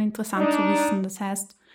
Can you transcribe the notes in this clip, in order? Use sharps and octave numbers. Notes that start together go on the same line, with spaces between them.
D4 D#4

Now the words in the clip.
interessant zu wissen. Das heißt,